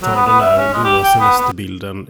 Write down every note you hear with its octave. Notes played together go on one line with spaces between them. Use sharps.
F#3
B3
B3
E5
C#4
G#3
G4
G5
B3
B3